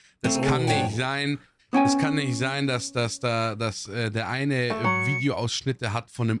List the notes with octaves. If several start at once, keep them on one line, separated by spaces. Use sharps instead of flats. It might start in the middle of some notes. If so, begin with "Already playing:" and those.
A3 C4
F3 D4 C#5 F#5 G5
B3 C#4 G5 G#5
A3
F#3 C#7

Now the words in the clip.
Das kann Oh. nicht sein, das kann nicht sein, dass, dass da, dass äh, der eine Videoausschnitte hat von einem